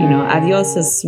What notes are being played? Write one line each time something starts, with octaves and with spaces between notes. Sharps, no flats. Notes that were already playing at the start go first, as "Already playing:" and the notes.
Already playing: C#3 G#5
A#4
G#5
A#4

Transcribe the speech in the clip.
you know, adios is